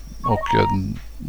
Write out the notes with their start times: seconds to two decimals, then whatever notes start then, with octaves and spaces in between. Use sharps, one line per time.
0.24 C#6
0.30 A#5
0.36 D#5
0.42 C#6
0.48 A#5